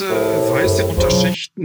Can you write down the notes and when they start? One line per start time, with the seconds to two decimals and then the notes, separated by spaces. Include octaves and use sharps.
0.09 C2 A2
0.64 F#2 A3
0.97 F1 F2 C#3 F3
1.10 B2 F#3